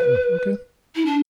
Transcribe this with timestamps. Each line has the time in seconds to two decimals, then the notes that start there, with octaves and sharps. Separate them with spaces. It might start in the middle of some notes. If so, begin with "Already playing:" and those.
Already playing: B4
0.95 E4
1.05 D4